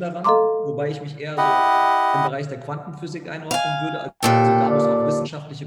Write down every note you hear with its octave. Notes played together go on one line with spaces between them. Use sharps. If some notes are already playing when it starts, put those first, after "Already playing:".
A4 D#5 F5 A#5 C6 D6
E4 G4 D#5 F#5
F5 G#5
D#2 A#2 A4 G5
D5